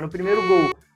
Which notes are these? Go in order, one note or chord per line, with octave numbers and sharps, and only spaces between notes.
F#4